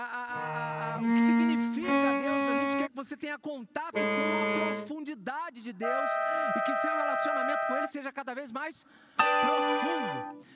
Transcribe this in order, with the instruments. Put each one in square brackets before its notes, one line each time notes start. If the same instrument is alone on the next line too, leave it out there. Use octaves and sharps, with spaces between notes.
[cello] D#3
A#3
C#4
C#4
[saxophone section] A2 G#3
[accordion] D#5 E5 G5
[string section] D4 B4 D5 [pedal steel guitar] G5 A5 D#6